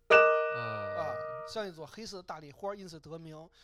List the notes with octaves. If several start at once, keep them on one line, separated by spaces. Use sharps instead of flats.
A#4 D#5 D6 F#6 E7